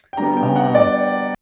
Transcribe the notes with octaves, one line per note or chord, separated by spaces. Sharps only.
G5
D3 G3 B3 A#5
G5
F#5
D5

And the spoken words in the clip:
Ah.